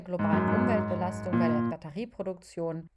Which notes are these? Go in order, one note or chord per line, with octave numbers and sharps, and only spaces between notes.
G#2
F#2
G#2
A#2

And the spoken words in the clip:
globalen Umweltbelastung bei der Batterieproduktion